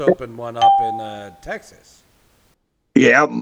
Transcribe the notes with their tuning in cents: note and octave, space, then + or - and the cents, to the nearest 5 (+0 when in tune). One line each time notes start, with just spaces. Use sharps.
G5 +15